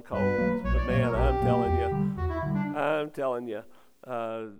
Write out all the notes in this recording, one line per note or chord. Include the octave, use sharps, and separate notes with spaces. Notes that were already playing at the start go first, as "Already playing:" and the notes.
G2 B4
F#3 A#3
A#1 C#5
D5
A#2 F#3 A#3 C#5
A#4
A#1 G4
A#2 F#3 A#3
E2
D3 G3
E2 F#4
E4
D3 G3
D4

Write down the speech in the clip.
cold, but man, I'm telling you, I'm telling you, uh,